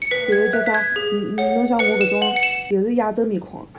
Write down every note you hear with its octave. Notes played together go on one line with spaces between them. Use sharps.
C#7
B4 B6
G#6
E5 F#6
B6
G#6
G#4
C#5 F#5
B4 C#7
E7
F#5 F#7
C#7
E7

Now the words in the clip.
然后叫啥？嗯嗯，侬像我搿种又是亚洲面孔，